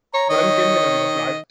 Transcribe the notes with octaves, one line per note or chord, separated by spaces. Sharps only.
C#5 A#5
D#3 D#5